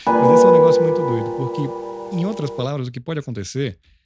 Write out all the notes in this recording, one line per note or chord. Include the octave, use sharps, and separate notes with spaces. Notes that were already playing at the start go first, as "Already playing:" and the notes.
A#2 G3 B4 G#5